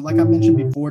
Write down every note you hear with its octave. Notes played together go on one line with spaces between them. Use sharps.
A2
A2
A2
C3